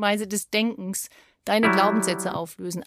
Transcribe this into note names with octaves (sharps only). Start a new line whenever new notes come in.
F#3 G3 E4